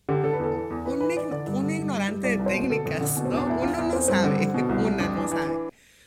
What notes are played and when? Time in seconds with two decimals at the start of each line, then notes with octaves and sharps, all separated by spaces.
0.09 D3 G4
0.24 D3 A4
0.33 B4
0.39 E2 A4
0.55 E3
0.70 E2
0.85 E3 B4
1.00 E3 B4
1.16 E3 D5
1.31 D3 D5
1.47 G2
1.62 D3
1.78 G2
1.93 G2
2.08 G2
2.24 C2 D5
2.39 C2
2.46 C5
2.54 B2
2.70 D3 A4
2.86 F2
3.01 D3
3.16 B2
3.25 C4
3.31 E2
3.37 D4
3.47 E2 E4
3.62 E2 F4
3.77 E2 E4
3.93 E2 C4
4.08 G2 C4
4.24 D3
4.38 D3
4.54 B2
4.69 C2
4.85 C2
5.00 F2 D4
5.16 E3
5.32 E3
5.47 E3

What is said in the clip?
Un, ignorante de técnicas, ¿no? Uno no sabe, una no sabe.